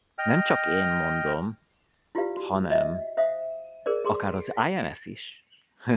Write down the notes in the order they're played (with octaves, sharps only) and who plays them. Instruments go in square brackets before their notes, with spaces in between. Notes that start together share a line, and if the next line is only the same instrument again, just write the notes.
[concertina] D#5 G5 F6
[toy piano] E4 F4 G4 B4 D5 F5
F#4
D#5 E5
C5 E5 F5 D#6
G#4 A#4 C5 D5
G#4 C6 D6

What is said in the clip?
nem csak én mondom, hanem akár az IMF is,